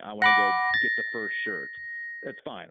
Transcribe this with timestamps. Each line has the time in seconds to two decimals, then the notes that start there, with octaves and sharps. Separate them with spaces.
0.22 F#5 B5 D6 A#6
0.74 A6